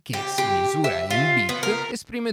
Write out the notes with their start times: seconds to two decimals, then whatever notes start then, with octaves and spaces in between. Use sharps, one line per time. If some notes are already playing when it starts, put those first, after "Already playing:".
0.13 G4
0.38 G4
0.84 E5
1.10 F4
1.49 B3
1.63 A#4